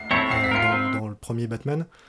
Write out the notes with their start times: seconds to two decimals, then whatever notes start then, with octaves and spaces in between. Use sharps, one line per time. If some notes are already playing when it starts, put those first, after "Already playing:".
Already playing: C7
0.11 C4 E4 A4 C#5 C#7
0.31 C4 C7
0.44 B6
0.51 F4 A#4 C7
0.72 C4